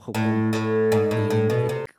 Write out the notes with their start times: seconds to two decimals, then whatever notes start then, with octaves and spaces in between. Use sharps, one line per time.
0.15 A2
0.53 A2
0.92 G#2
1.11 A2
1.30 A2
1.50 B2
1.69 C3